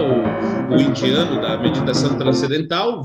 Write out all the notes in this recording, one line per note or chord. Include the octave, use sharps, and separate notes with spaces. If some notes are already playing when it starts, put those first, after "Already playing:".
Already playing: A#1
A#2 A3 D#4
A1
A2 G3
C3
D#3 A3 C4 D#4
A2
G3 C4
A1
A2 A3 D#4
G1
F2 C3 D#3
D2
C3 D#3
A#2
A3 C4 F4 A4